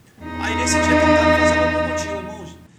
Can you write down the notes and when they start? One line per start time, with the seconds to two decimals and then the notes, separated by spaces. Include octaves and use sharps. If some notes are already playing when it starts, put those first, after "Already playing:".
0.22 E2 D#4